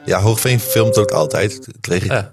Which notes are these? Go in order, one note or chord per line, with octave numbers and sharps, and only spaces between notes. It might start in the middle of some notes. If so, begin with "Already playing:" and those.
Already playing: D3
D#3
D3
C#3
C3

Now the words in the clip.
Ja, Hoogveen filmt ook altijd. Toen kreeg ik Ja.